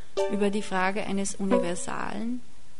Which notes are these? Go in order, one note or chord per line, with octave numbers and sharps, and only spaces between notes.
G4 D5 A5
B3 B4 C#5